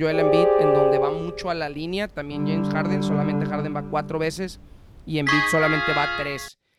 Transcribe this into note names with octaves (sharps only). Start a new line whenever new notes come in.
G4 G#4 C5 D5
D3 G3
D#4 G#4 C#6 B6
F4 G#4 F5